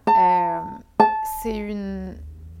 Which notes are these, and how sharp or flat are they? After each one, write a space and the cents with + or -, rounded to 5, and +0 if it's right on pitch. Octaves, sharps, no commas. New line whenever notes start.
A5 +30
A5 -15